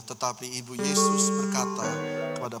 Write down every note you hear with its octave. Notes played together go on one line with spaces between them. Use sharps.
G3 G#4
G4 A4 C#6
G4 A5 C6
D#3 B3 C5 C#5 G5
B4 E5